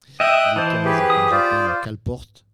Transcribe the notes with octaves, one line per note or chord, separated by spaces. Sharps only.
D#5 E5 G5 D#6 F#6
E3 C5 A5
G4 G#4 B4
D#6
F4 C5 D5